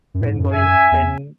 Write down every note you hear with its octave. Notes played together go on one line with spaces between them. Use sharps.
F#2
A2
G#2
F#2
E5 G#5
E2